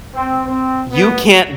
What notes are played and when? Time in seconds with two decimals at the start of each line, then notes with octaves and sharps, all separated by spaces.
0.14 C4
0.46 C4
0.91 B3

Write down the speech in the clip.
You can't